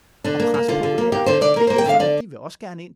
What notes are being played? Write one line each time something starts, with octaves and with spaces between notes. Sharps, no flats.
D3 D4
A#3
A#3
D3 F4
D3
A#3
A#3 G4
D3 C5
D3 D5
A#3 A#4
C5
A#3
G5
D3 F5
D3 D5